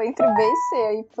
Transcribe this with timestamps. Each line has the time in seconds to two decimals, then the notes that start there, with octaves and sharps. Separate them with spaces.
0.20 E5
0.28 G#5
0.36 A#5
0.44 B5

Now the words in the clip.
entre B e C aí, porque